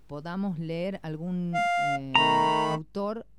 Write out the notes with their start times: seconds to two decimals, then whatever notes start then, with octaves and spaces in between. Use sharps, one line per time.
1.54 F5
2.15 D#3 A3 A#5 B5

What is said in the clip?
podamos leer algún eh, autor